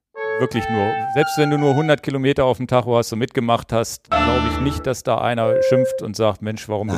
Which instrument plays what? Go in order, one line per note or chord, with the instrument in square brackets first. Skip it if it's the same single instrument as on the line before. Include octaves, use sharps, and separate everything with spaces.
[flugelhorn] A4 [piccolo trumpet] C#5
[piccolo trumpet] A4 [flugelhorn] G5
[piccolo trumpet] F6
F#5
[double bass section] D#2 E3 A3 [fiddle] D4 [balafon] E5 F5 [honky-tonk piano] E6
[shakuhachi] C5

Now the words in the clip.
wirklich nur, selbst wenn du nur 100 Kilometer auf dem Tacho hast und mitgemacht hast, glaube ich nicht, dass da einer schimpft und sagt, Mensch, warum Nein.